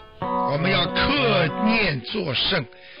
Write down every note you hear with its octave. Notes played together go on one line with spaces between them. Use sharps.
F#3 B3
C#3
F#3 B3
C#3
F#3 B3